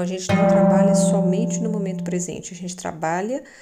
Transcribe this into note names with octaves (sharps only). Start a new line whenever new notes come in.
F3 G3 D#5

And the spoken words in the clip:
a gente não trabalha somente no momento presente, a gente trabalha